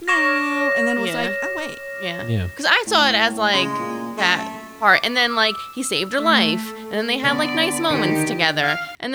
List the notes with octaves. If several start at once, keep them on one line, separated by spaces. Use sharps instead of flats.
C#5 D6 F6 A#6 E7
A2
C#3 G#3
A#2
F#2 A3
D6
E6
A3 E5
D3 B3 D5
D#3 G4
F5